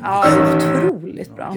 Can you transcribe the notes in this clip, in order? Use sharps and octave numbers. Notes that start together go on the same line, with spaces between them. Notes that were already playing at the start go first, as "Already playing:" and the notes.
A1 D#3 C#4 E6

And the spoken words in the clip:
Ja, det är otroligt bra.